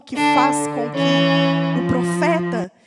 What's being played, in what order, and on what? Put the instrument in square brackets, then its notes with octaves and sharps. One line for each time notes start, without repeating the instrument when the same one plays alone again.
[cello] D3 [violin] D4
[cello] E3 [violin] C#4
[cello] F3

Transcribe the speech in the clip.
que faz com que o profeta,